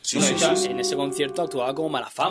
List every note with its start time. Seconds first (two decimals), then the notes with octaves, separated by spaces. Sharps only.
0.19 G3 G4
0.30 F#4
0.41 F4
0.52 F#4